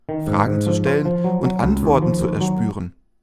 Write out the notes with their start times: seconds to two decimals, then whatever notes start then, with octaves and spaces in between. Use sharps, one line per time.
0.09 D#3
0.27 G#2
0.46 G#2
0.66 F3
0.86 F4
1.05 F3
1.24 F#3
1.44 F#3
1.63 C#2
1.83 D#2
2.02 F3
2.21 D#2
2.41 F#3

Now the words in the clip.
Fragen zu stellen und Antworten zu erspüren,